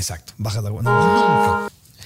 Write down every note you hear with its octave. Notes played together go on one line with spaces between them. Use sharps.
G#3 A#4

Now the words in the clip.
Exacto. Baja la no, baja. Nunca.